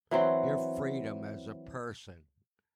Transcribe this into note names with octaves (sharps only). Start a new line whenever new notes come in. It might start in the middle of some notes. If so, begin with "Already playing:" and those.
E3 F#3 C4